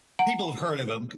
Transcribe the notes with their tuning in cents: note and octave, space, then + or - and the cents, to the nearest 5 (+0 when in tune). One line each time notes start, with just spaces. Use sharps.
F#5 +0 A#5 -25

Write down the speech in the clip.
people have heard of him,